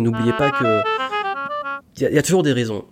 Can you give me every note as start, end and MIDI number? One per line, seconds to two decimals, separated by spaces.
0.13 0.23 57
0.26 0.39 57
0.40 0.51 68
0.52 0.61 61
0.64 0.81 76
0.84 0.98 69
0.98 1.06 60
1.11 1.22 68
1.24 1.35 67
1.35 1.48 61
1.49 1.62 74
1.64 1.75 61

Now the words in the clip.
n'oubliez pas que il y, a toujours des raisons.